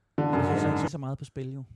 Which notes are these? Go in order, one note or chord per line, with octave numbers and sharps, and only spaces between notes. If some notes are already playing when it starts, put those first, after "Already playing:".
D3
F#2
G#2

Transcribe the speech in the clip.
jeg så- har heller så- ikke lige så- så meget på spil jo.